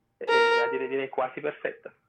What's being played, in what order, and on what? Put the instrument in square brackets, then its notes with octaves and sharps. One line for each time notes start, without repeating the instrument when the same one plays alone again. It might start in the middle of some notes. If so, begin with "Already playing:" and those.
[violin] A#4